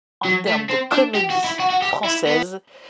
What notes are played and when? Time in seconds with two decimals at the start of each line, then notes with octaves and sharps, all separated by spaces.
0.25 F#3
0.47 A3
0.69 C4
0.92 D4
1.14 G4
1.30 F#4
1.44 E4
1.60 F#4
1.70 F#4
1.82 G4
2.04 E4
2.27 B3